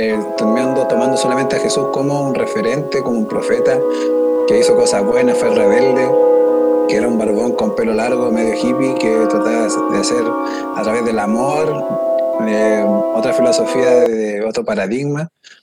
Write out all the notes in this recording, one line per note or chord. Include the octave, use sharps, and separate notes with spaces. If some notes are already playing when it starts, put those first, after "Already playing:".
E4 G#4 C5
C#4
E4 G#4 C5
G#3
C#4 F#4
G#3
C#4 F#4
G#3
C#4 F#4
G#3
C#4 F#4
G#3
B3 D#4
G#3
B3 D#4
G#3
B3 D#4
G#3
B3 D#4
F3
G#3 B3 D#4
F3
G#3 B3 D#4
F3
G#3 B3 D#4
F3
G#3 B3 D#4
F3
A#3 D#4 F#4
F3
A#3 D#4 F#4
F3
A#3 D#4 F#4
F3
A#3 D#4 F#4
A#3
C#4 F#4 A#4
A#3
C#4 F#4 A#4
A#3
C#4 F#4 A#4
A#3
C#4 F#4 A#4
A3
C4 E4
A3
C4 E4
A3
C4 E4
A3
C4 E4
B3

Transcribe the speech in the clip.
tomando, tomando solamente a Jesús como un referente, como un profeta que hizo cosas buenas, fue rebelde, que era un barbón con pelo largo, medio hippie, que trataba de hacer a través del amor, otra filosofía, de otro paradigma,